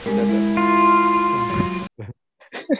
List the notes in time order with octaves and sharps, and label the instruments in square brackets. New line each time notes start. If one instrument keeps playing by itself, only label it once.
[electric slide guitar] G2 C3 [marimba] G#3 A#4
[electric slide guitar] E4
[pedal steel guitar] F4
[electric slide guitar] F#3